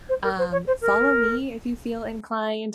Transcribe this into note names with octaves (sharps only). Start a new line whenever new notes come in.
C5
A#4
C5
C#5
C5
A#4